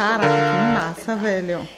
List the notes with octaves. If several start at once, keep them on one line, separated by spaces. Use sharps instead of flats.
D3 F4 A#4 F5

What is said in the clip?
Caraca, que massa, velho.